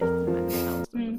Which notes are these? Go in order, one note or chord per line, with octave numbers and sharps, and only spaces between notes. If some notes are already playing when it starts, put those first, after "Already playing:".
F2 A#4
F3
F2